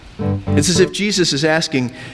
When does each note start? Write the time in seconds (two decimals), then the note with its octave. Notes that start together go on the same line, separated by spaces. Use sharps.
0.19 G2 D3 A3
0.47 G2 D3 A3
0.75 D3 A3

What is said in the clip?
It's as if Jesus is asking,